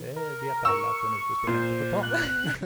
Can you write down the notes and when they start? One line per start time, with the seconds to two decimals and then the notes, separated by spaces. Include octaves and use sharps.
0.16 A#4
0.65 A#4 C#6 E6
1.47 A#2 C5
2.03 F#6